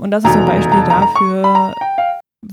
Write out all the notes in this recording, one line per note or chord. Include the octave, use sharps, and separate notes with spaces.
F1 E2 B2 A#5
A#5
A5
A#5
A#5
C#6
B5
A#5
G5
F5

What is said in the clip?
und das ist so ein Beispiel dafür,